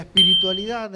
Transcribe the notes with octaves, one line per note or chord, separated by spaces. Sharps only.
G7